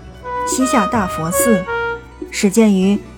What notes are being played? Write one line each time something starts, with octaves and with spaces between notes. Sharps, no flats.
B4
D#5
D#5
C#5
A#4